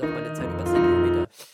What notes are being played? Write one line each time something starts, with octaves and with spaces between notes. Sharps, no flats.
D#3 D#4
F2
F4
F2 D#4